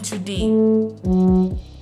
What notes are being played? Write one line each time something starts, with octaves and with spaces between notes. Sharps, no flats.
A3
F#3